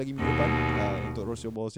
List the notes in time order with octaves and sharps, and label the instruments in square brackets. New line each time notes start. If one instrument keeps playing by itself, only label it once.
[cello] D#2 B2